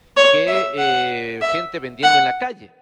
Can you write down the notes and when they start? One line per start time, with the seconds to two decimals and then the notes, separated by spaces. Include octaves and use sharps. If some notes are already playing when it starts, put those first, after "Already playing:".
0.17 C#5
0.47 E5
0.78 F#5
1.41 E5
2.03 F#5